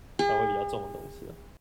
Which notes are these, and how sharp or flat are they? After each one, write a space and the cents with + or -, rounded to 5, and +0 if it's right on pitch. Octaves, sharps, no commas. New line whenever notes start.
G#4 -45